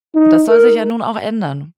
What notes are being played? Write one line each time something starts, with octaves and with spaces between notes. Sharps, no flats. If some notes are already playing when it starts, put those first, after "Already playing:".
D#4
A#4